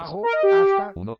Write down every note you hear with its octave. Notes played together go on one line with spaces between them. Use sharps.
A#4
D#5
G4